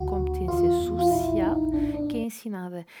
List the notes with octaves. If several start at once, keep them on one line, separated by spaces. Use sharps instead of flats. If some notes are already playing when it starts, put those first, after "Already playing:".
Already playing: D2 F#4
D2
E2 F4
E2
F4
A#1 E4
A#1 D#4
A1 D4
D4